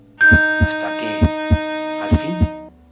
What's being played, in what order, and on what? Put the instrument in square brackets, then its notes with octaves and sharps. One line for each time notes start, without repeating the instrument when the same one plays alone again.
[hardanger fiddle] D#4 [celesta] G6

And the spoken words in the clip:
Hasta que, al fin,